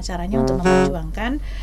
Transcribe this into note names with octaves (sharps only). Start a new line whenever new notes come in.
C3
C#3 F#3